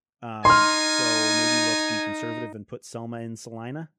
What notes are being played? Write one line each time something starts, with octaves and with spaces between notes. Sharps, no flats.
D#4 G#5 C6 F6